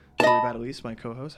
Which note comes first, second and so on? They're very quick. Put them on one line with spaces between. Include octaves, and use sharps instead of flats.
A5 D#5 B5